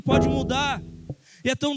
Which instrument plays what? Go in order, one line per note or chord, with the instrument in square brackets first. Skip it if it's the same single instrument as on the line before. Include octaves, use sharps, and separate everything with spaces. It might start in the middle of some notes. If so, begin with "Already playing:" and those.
[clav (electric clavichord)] G1 E2 G#4 E5